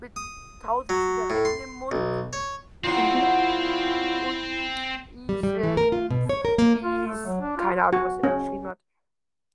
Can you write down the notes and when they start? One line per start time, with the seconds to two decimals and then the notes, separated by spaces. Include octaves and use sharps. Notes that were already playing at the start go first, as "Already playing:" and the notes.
0.16 D#6
0.89 F#3
1.30 A2
1.45 C6
1.91 B1
2.33 C#5
2.84 A#2 C#3 F#3 C4 E4 F4 C5
5.29 G3
5.43 G3
5.63 E3
5.77 A#4
5.92 F4
6.10 B2
6.29 C#5
6.45 A#4
6.58 A#3
6.83 F4
7.07 A3
7.26 F#3
7.41 D4
7.58 F4
7.93 F#4
8.23 C#4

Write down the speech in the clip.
mit 1000 Zigaretten im Mund Mhm. und diesen fies. Keine Ahnung, was er da geschrieben hat.